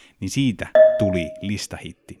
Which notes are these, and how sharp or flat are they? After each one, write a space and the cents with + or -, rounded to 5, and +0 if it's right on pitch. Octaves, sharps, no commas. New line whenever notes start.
D#5 +15